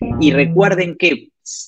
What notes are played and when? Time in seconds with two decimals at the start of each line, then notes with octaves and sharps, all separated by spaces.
0.02 A#3
0.10 A#2
0.19 E3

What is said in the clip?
Y recuerden que